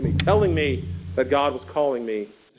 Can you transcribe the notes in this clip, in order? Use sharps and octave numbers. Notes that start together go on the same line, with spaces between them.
F#1 F2 D3 C#4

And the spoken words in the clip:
me, telling me that God was calling me to